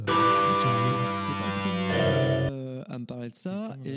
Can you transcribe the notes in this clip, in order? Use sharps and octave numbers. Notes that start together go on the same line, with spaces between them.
B1 G2 E4 G4 B4 B5 D6 F#6
C2 F#2 A#4 A6 G7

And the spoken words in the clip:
euh, de John Alors, t'es- pas le premier euh, à me parler de ça, et